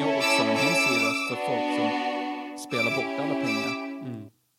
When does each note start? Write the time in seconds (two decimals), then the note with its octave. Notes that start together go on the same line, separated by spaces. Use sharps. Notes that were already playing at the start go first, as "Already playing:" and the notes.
Already playing: C#4 E4 A4
0.20 D6 E6
0.57 D6 E6
1.28 B3 D4 F#4
2.71 C#4 E4 G4 D6 E6
3.43 D6 E6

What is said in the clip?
är också en hemsida för folk som spelar bort alla pengar. Mm.